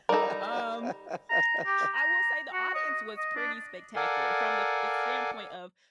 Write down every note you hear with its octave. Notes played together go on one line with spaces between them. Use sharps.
G3 D#4 A4 A#4
A#5
G4
A#5
F#4
D#5
D#5
D4
A4 A#4 D5 F5 F#5 G#5